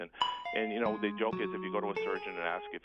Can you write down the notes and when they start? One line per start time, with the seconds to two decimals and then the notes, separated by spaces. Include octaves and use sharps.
0.22 B5
0.45 F5
0.86 G#3
1.33 F#3
1.96 A4
2.16 G#4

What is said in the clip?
And and you know the joke is if you go to a surgeon and ask if